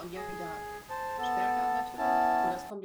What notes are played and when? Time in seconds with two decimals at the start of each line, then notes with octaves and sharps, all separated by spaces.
0.16 G#4
0.90 C5 A5
1.18 B3 A4 A5
1.98 B3 C#4 E4 A5